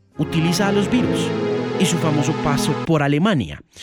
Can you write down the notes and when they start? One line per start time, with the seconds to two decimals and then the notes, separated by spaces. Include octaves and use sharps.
0.14 F2 C#3 F3 G#4
0.43 A4
0.71 A2 E3 A3 C4 A#4
1.00 G#4
1.29 B2 G#3 B3
1.59 A4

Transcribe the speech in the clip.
utiliza a los Beatles y su famoso paso por Alemania,